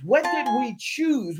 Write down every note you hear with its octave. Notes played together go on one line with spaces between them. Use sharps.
F4 A5
G#5